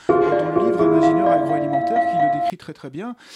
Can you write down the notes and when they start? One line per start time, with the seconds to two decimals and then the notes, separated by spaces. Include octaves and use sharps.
0.09 F4 G#4
0.32 D5
0.56 F4 G#4
0.79 E4 G#4
1.03 F5
1.26 D5
1.49 F5
1.73 F5
1.96 F5
2.19 F5